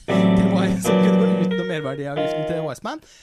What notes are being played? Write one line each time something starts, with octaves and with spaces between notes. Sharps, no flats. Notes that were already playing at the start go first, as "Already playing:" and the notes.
A1 C3 F#3 G3 A3 D5
A#2 E3 F#3 D4 D5
A#4
D#3 F4